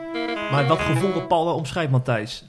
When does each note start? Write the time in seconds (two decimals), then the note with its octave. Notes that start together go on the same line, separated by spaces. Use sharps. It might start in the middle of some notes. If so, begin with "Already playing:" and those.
Already playing: E4
0.14 A#3
0.28 A#3
0.36 G#3
0.57 A#3 F#4
0.72 F#3
0.79 G#3
0.86 E4
0.96 E3
1.00 F#3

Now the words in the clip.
Maar dat gevoel wat Paul daar omschrijft, Matthijs.